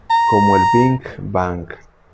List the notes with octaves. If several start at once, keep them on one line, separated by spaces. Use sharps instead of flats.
A#5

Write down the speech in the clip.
como el Big Bang,